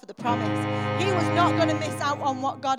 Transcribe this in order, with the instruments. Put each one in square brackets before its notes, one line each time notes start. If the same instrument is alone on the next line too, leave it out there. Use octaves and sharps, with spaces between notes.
[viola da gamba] G#2 C3 D#4